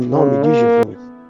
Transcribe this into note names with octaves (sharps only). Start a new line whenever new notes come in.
C#3
A#3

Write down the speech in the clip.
nome de Jesus.